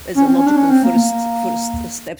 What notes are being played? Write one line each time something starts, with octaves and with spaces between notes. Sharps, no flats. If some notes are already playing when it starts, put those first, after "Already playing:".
C#4
C4
C#4
D4
C#4
C4
A#3
A#3